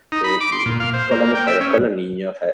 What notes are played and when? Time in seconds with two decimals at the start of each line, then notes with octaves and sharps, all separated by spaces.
0.12 D#4
0.24 B5
0.41 D6
0.52 C6
0.66 A#2
0.80 F5
0.94 C5
1.11 A#3
1.35 G5
1.47 E5
1.61 C#4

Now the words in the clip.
eh, con las mujeres, con los niños,